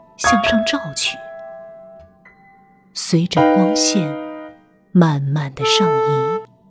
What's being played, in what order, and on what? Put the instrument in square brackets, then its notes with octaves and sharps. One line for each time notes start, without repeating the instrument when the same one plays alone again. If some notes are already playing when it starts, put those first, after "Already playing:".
[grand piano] F5 C#6 D#6 G#6
E5 G#6
[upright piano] D#4 B4 F5 G5
[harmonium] A4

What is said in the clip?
向上照去，随着光线慢慢的上移，